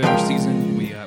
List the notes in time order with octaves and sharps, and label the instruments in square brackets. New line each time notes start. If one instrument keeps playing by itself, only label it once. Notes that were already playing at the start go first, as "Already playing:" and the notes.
[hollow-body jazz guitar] C#2 F3 G#3 A#4 F5 G5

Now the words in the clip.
every season, we uh,